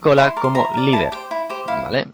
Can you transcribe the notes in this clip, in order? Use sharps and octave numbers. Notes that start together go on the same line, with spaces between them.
E4 C6
A#4 D5
C6
E4 A#5
A#4 D5
E4 A5
G4 C5 G5
E4
G4 C5
E4 F5